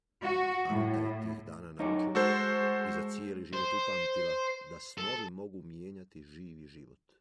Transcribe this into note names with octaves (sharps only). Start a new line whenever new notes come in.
F#4
A2
F#2 D#4 C#5
G#3 F#4 A4 C5
C5
A4